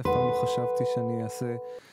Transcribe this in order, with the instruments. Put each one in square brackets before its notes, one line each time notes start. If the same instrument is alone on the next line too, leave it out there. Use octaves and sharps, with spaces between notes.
[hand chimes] A4 F#5 C6 [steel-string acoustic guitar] B4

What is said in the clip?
אף פעם לא חשבתי שאני אעשה